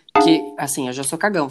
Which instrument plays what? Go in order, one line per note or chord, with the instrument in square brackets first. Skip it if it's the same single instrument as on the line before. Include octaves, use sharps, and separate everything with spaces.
[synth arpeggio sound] D4 D#4 G#4 F5 F#5 A5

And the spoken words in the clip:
Porque, assim, eu já sou cagão.